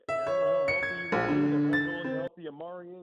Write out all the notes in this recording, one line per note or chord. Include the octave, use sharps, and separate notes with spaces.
E5
C#5
C#7
G#6
A#1
D3
A6
C4